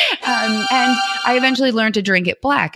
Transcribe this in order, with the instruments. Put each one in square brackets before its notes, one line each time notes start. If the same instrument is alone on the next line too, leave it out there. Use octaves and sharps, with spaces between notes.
[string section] G5 D6 F6 G6